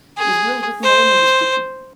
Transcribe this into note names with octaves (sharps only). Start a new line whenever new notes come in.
G#4
C5